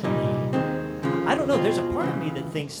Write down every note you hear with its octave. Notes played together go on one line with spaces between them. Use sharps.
C2 A#2 G3 A#3 D#4
D#2 D#3 G#3 C4
D#2 C#3 F3
B2 G#3 C4 F4
C#2 C#3 E3